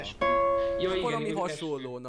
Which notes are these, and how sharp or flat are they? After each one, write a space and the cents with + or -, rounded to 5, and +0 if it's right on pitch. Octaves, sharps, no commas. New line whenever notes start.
F4 -35 C#5 +0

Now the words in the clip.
eskü. Ja, igen, valami igen, hasonló, eskü.